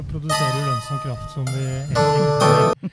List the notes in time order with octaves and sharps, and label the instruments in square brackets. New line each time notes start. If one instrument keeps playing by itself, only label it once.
[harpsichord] D#5 A5 B5 D#6
F5
D3 D4
B1 A3 G5 D#6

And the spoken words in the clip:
å produsere ulønnsom kraft som vi egentlig ikke trenger.